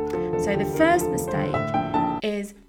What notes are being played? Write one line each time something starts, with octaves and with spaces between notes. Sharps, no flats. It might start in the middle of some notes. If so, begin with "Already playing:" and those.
Already playing: D2 A4
F3 A4
E1 A4
D3 G4
D2 A#4
F3
A4
E1
C5
D3
A2 E5
A#1 G5
A#1 A5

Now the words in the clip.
So, the first mistake is